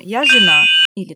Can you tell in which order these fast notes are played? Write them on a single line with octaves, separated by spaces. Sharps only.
F7 D#7 G6 F#7